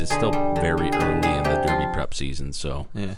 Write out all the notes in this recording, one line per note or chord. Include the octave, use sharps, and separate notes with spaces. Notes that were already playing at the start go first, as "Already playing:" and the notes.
Already playing: B2
D3 G#4
G3
D3
G3
G#4
B2 B4
G3 G#4
C3 G4
F3 F4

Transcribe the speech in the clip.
It's still very early in the Derby prep season, so Yeah.